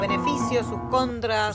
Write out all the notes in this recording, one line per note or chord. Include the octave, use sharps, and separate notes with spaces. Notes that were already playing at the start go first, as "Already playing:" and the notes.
Already playing: A#2 B5
F3 B3 C#6
B5
A#2 C#6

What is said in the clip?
beneficios, sus contras.